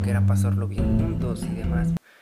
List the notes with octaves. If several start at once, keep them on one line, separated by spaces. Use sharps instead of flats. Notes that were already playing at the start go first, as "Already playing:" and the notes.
Already playing: G2
A2
E3
F3
F3
E3